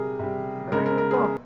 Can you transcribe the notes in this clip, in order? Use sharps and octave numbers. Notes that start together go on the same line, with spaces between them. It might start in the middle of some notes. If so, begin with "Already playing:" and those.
Already playing: C3 G3 G#4 A#4
C3 G3
C#3 G#3 A#4
A#4
A#4
G#4